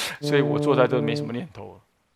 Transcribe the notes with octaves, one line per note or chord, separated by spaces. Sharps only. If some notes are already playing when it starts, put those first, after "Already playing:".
D3
D3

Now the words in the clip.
所以我坐在这没什么念头。